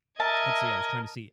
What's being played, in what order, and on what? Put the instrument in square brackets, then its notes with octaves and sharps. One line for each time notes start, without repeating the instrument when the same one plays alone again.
[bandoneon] A#4 [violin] D#5 G#6 [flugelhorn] E5 [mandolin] A5